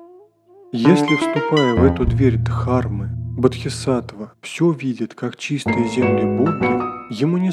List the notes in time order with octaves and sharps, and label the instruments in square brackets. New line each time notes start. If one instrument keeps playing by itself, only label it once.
[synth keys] D3
C6
E4
A#4
B5
F2
[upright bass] E2 A#2
[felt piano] A1 A3 A#3 A#5 C7
G#1 G#2 F#4 B4 C#7 E7
E6
A#1 B3 F#4 B5 C#7
D#6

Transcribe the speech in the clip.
Если, вступая в эту дверь Дхармы, Бодхисаттва все видит как чистые земли Будды, ему не